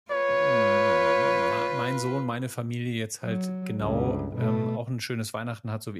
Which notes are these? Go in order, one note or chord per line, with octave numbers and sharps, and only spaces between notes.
F4 B4 C#5
F#3
G1 C#2
B2 A3